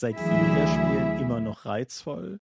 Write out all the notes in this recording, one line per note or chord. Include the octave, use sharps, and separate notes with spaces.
D2 E3 F#3 E4 G#4 E5